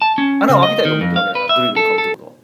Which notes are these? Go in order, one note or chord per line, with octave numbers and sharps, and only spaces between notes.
A5
C#4
C#3
D#5
D#3
F2
F5
B4
E5
A4
A4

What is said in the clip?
穴を開けたいと思ってるわけだからドリルを買うってことは。